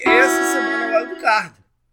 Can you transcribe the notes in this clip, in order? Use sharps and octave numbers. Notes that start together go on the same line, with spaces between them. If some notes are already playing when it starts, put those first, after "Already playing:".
C#4 E4 F#4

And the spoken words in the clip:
essa semana o do Card,